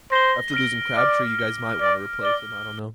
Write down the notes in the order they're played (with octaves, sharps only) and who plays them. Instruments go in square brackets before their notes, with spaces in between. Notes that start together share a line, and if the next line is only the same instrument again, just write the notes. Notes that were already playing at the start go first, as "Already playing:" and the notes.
[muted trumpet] C5 [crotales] A#6 G7
[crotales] F6 A#6 D7 G7
[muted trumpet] D5 [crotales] D6 F6 D7 G7
[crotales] A#6 D7 G7
[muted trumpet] D5 [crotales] F6 A#6 G7
[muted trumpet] D5 [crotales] A#6 G7